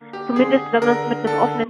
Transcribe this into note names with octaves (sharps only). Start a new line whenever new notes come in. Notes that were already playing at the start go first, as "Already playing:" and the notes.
Already playing: D3 A#3
G4
D3 G#4
D3 A#4
D3 A4